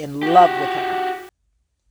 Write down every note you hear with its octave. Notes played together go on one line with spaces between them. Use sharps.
F#4 G4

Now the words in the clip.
in love with her.